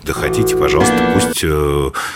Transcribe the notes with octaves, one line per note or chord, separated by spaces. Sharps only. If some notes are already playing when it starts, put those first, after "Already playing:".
A1 F#4
B2 F3 A#3 B3 D4 G6